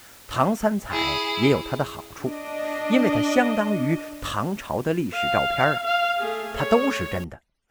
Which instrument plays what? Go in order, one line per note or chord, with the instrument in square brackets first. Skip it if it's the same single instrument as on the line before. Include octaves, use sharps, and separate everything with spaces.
[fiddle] E4 G#4
[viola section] D4 D#5
[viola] F5
F5
A3 G#4
C#5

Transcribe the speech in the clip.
唐三彩也有它的好处，因为它相当于唐朝的历史照片啊，它都是真的。